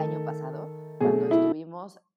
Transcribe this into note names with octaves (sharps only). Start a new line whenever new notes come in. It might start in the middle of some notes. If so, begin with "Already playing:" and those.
Already playing: D#3 A3 A4
B2 F#3 A3 G#4
E4